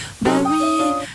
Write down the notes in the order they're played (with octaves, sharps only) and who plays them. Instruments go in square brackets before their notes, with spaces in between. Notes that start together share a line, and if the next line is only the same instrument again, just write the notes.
[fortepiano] C3 F#3 A4 [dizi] D#4
[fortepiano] G5 [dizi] D#6
[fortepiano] C#4 E5
C#4 D4 F4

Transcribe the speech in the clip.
Bah oui,